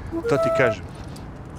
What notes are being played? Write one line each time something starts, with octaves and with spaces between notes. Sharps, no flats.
E4
A#4
E5